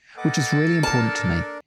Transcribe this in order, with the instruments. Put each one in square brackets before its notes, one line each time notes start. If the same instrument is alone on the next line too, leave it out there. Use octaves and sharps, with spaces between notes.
[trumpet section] A#3 A4 [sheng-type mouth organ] B4 D#5 D6 [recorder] F#5
[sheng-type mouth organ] D4 A#4 D5 [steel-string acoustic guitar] A5 [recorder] F6